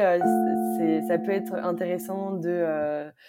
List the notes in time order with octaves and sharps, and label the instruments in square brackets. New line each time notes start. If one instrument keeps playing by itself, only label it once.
[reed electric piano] A3 F4 F5 F#5